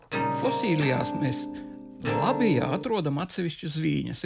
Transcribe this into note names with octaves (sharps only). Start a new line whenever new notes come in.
A#2 C#3 G3 D#4
A#3 C4
C3 G#3 D4 G5
D3 G3 G#3 A#3 C4 D4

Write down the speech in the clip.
fosīlijās mēs labi jā, atrodam atsevišķas vīņas.